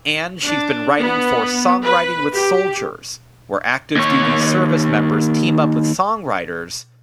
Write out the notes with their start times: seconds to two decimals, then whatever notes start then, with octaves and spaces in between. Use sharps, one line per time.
0.45 D4
0.99 B3
1.82 B4
2.33 G4
3.95 D#2 C#5